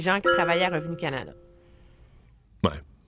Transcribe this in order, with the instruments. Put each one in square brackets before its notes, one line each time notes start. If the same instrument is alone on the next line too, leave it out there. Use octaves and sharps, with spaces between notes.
[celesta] F4 C5 E6 F6 G#6 F#7